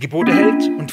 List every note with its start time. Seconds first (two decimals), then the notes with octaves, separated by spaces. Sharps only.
0.22 A#3
0.27 C#4
0.32 D4
0.37 F4
0.42 A#3